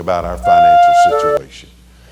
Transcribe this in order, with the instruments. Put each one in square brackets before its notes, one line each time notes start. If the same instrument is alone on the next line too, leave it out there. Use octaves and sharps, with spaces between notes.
[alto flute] F5
[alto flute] A4 [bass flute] D5